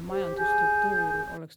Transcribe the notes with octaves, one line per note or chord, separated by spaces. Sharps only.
G4 C5
G#4 G#5 G6